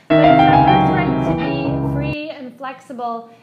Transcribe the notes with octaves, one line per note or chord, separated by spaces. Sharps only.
D#3 E5
F5
C3
G5
C#2 G#5
F#3 G5
D#3
C3
E3
C#3
C#2
C#2